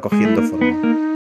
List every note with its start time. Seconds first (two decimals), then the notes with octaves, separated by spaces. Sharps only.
0.12 G#3
0.25 A3 E4
0.37 A#3 D#4
0.61 B3
0.83 A#3